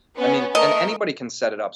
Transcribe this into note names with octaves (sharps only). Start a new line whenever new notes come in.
B3 C#4
A3 A#4 D#5